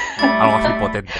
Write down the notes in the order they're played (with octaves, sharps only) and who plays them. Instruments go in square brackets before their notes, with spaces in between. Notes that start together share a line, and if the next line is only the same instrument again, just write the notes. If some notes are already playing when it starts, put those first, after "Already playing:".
[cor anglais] G3 [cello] A3 [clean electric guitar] E4 [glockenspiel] A6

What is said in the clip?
algo así potente.